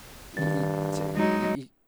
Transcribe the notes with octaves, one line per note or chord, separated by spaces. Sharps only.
G2 D#3 A6
F#3 G#3 D#4